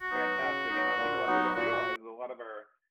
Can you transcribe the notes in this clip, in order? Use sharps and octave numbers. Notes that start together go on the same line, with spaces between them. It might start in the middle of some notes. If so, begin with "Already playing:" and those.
Already playing: F#4
F#3 B3 D#4
C#3
F#3 B3 D#4
A#2
F#3 B3 D#4
A#2 F#4